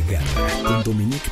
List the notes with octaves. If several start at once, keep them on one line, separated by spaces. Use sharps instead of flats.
C#2
A2 B4 E5 D6
A2 C4 G4
A3 C#5 D#6 F6